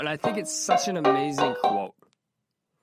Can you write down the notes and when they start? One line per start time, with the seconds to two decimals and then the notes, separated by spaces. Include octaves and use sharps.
0.24 D#4
0.71 C#5 F5
1.05 G4 D#5 G5
1.38 B4 A#5
1.64 G5